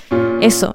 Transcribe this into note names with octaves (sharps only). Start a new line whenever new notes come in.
A#2 C#4 F4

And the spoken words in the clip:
Eso.